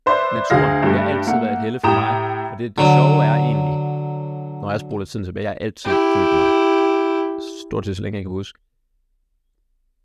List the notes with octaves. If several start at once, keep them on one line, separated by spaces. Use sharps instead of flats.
B4 C5 D5 E5
D2 G#4 F5 A#6
G2 G3 A3
A3 A#3 F#5
A2 G4 G5 A#5 D#6 E7
D3 F#3
E4 G4